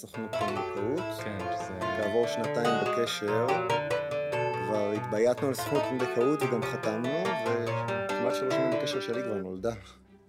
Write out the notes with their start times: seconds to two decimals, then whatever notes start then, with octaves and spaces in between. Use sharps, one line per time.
0.14 A2
0.33 A3 E4
0.41 F4
0.48 F#4
0.55 F#3 G4
0.77 A2
0.97 A2 E4
1.19 F3
1.39 A2 F4
1.60 A2
1.81 A3 F4
2.02 A3
2.23 D3
2.44 D3
2.65 G#3 F#4
2.86 G#3
3.07 F3
3.28 A#2
3.48 F#3 G4
3.70 D3 A#4
3.90 D3 B4
4.11 D3
4.32 B2 A4
4.53 B2
4.74 A3
4.95 B2
5.16 A2
5.37 A2
5.58 A2 F4
5.66 E4
5.75 D#4
5.79 A3 E4
5.99 F3 F#4
6.21 G#3
6.41 C3 G4
6.62 F3 C#4
6.83 E3
7.04 A3
7.25 A3 A#3
7.46 A2 C4
7.67 A#2 C#4
7.88 G3
8.09 G3 D4
8.30 G3
8.50 D3 E4
8.72 D3
8.92 G3
9.13 G3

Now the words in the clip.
סוכנות פונדקאות. כן, שזה... כעבור שנתיים בקשר, כבר התבייתנו על סוכנות פונדקאות וגם חתמנו, וכמעט שלוש שנים בקשר שלי כבר נולדה.